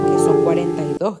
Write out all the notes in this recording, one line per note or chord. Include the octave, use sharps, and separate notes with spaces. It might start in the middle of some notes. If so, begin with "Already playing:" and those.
Already playing: G2 D3 F3 G4
A4
G#4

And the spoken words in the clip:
que son 42